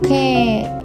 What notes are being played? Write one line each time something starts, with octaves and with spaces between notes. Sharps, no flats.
C#3 F#4
F#3 F5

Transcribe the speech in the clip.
que